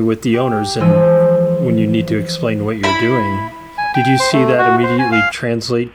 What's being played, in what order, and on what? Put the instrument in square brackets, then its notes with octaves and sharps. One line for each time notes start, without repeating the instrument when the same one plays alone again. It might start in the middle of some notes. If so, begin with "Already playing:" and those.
[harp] G4
E3 F3 G#3 C5 E6 D#7
[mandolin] E4 B5
[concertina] G#5
G5
C5
A3
F#4
C5
G#5
F5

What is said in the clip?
with the owners, and when you need to explain what you're doing. Did you see that immediately translate